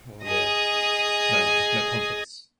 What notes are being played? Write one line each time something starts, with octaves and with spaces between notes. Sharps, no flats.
G#4 D#5